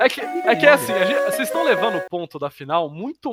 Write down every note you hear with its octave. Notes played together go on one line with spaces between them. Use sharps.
D4 F#5
D#5
B4
F#4 C#5
D4
D#5
C5
B4 C#5
F#4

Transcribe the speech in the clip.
É que, é que é assim, gente, vocês estão levando o ponto da final muito